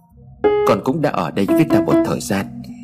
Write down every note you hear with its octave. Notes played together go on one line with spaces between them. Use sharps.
G#4
E4
E4
E4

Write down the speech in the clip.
Con cũng đã ở đây với ta một thời gian.